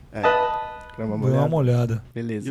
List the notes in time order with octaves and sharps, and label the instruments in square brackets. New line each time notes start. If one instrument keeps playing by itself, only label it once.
[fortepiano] B4 D#5 A5